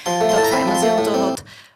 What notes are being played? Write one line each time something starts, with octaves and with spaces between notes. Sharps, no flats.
F3 C6
A3
C6
A2 A5
A#5
C4 B5
F3
C6
A3
A2
C4